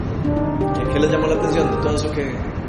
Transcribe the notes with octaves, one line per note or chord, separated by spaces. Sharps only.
D4
D3 D#4
D4
G4
G3
C5
D3
D3 C5
D4
G#4
G4
G3 G#4
G4
D3
A#4